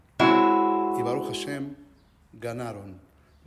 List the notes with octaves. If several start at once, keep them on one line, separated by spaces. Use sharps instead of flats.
G#3 C4 E4 F#4 C#5